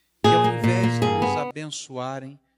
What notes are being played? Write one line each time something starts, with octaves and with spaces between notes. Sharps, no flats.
A#2 G#4
A#3
A#2
A#3
G2 G#4
B3